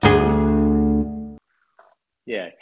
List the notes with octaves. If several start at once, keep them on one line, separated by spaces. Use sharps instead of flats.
D2 G#4